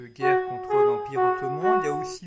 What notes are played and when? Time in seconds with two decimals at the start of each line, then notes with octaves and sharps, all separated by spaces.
0.22 F#4
0.70 G#4
1.16 F#4
1.63 F#4